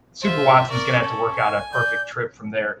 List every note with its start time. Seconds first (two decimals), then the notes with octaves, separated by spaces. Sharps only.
0.23 F4 C5 E5
0.69 A#4 D5 C#6
1.01 C#4 A4
1.35 G#5
1.73 D5 G6